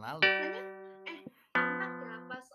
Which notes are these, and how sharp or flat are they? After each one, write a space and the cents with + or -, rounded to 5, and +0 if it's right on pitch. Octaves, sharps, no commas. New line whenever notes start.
G3 -25 G4 -45 D5 +0
F3 +0 B3 +15